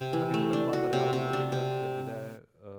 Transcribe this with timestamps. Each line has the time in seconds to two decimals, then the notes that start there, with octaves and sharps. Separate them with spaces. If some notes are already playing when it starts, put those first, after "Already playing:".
Already playing: C3 C4
0.13 E3
0.34 A3
0.53 D4
0.73 F#4
0.93 C3
1.13 C3
1.33 D4
1.52 C3